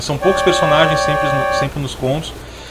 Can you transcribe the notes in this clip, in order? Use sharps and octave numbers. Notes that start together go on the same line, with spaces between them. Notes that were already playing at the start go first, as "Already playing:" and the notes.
C#5 D5 G5